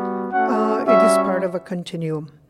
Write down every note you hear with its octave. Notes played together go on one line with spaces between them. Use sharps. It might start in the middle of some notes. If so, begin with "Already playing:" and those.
Already playing: G3 B3 F#4
A3 C#4 F#4 F#5
G3 C#4 F#4 E5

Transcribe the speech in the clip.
Uh, it is part of a continuum.